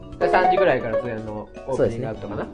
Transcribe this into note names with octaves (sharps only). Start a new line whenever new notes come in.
F4 G#4 B4 C#5
F5
F#5
D5
D5
C#5
C#5